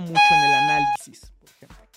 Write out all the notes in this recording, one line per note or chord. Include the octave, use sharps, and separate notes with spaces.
G#5